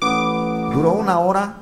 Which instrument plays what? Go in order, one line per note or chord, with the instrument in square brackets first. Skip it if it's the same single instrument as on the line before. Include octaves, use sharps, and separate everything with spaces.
[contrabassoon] A1 [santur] B3 [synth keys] D6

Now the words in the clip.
Duró una hora